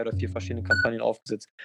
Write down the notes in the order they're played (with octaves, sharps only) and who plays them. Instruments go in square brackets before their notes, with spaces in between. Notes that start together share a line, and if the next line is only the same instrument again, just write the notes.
[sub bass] F#2
[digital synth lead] F#6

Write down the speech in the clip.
oder vier verschiedene Kampagnen aufgesetzt.